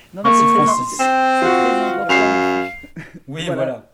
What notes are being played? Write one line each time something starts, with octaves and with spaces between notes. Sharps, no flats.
A#3 C#6
C6
C4 G5
F4 F#4
F5
F#2 C7 F7